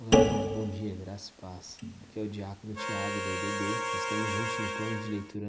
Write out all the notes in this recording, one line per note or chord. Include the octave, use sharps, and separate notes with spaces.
C#2 D3 B3 C#5 G#5 D6
A#4 C5 C#5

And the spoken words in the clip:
Olá, irmãos, bom dia, graça e paz. Aqui é o Diácono Tiago da IBB e estamos juntos no plano de leitura